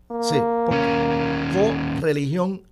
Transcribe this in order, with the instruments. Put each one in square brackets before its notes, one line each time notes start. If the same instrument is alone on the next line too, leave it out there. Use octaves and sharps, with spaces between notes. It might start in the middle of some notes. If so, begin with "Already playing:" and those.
[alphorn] A#3
[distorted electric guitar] D#2 C#4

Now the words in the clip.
Sí, ¿Por qué? correligión